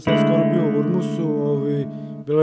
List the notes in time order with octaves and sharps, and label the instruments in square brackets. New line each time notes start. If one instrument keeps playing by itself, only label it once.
[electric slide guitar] D3 G#3 A3 E4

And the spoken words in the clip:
sad skoro bio u Urmusu, ovaj, bilo